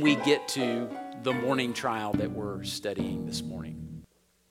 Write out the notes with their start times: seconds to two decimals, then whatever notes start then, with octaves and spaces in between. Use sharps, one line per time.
0.05 B2 A3 C#4 C#5 C6 B6
0.18 B4 C5 G5 G#5
0.58 B3 D4 G4 D#5 E5 F#5
0.90 C#4 F#5
1.30 D2 G2 A#4 F5 A6 C#7
2.13 B1 F#2 G3 D4
2.98 D#1 E2 A#3